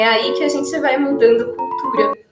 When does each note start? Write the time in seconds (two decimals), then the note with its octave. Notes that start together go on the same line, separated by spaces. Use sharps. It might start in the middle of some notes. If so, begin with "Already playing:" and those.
Already playing: C#6
0.22 F#4 A#4 C#5
1.09 D4 F4 A4
1.59 A#5
1.71 B5
1.84 C6
1.97 D4 C#5 C#6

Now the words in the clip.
É aí que a gente vai mudando cultura.